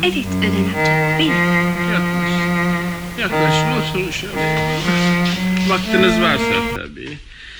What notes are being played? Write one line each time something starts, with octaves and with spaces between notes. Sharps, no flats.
F#2
D#3
F3
F3
D#3
D#3
F3
F#3
A3
A#3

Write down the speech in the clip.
Evet Öden amca benim. Yaklaşın. Yaklaşın oturun şöyle yanıma. Vaktiniz varsa tabii.